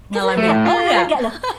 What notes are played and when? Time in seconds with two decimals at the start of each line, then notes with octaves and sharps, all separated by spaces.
0.37 A3
0.50 A2
0.65 F4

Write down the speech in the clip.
Ngalamin enggak? oh enggak enggak loh.